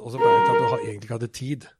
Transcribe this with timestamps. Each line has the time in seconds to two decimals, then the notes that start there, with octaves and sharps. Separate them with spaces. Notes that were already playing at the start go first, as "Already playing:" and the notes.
0.19 A#4